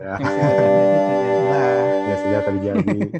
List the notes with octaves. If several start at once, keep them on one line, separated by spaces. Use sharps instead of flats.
G2 D4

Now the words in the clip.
Ya. Yang sudah terjadi terjadilah. Ya sudah terjadi,